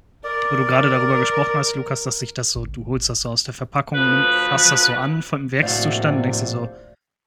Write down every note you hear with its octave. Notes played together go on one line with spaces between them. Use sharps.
A#4 D5
G1
D2 F3 B4
A#1 A2 C3 F#4 C5 D5 F5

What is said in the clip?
wo du gerade darüber gesprochen hast, Lukas, dass sich das so, du holst das so aus der Verpackung, nimm, fasst das so an vom Werkszustand und denkst dir so,